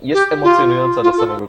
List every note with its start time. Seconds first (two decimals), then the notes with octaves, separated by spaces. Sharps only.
0.13 G4
0.43 F4
1.03 F4
1.17 A4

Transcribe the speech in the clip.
jest emocjonująca do samego